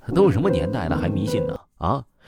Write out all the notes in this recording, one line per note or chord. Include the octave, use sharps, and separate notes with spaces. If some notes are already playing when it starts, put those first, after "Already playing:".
A1 G2 F#3
B4
C5
F#1 E2 D#3 A3 C4
B4
C5